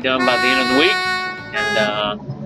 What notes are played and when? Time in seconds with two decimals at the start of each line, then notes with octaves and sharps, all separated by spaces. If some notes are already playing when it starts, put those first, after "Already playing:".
0.19 F#4
1.55 G#4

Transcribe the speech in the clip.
done by the end of the week, and uh,